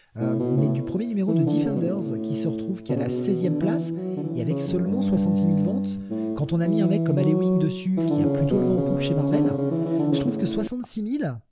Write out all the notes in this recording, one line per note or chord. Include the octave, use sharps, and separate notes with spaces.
A2
B2
A2
E3
D3
C#3
B2
A2
B2
C#3
B2
D3
E3
F#3
D3
E3
C#3
F#2
G2
A2
E3
F#3
E3
D3
C#3
B2
C#3
C#3
D3
C#3
C#3
E3
E3
D3
C#3
A2